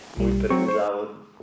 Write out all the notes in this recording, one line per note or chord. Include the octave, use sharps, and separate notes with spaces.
B1 G3
F#3 C4 C#6
C5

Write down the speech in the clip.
můj první závod.